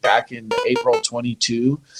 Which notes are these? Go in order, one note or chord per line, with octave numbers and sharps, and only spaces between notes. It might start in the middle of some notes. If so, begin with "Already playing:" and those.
D#5
A#4
B4
A#4
A4